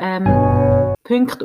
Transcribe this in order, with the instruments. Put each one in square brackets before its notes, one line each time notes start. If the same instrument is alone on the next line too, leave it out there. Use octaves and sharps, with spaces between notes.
[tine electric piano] G#1 G2 G#5 [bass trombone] B2 [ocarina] C#5